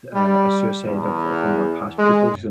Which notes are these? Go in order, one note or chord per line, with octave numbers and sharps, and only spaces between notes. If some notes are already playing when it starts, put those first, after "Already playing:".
G3
E2
G#3